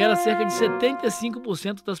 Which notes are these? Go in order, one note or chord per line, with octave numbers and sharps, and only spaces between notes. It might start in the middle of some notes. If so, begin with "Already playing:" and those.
Already playing: F4
B2 F#3 A#3